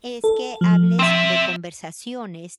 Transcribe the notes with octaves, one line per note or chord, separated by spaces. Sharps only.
A4
F3
C4 E5